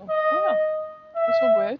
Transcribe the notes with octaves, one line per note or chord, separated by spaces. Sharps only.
D#5
E5